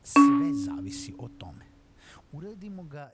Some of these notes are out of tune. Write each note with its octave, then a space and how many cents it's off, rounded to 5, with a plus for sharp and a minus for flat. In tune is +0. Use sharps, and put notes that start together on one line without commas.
C#4 +40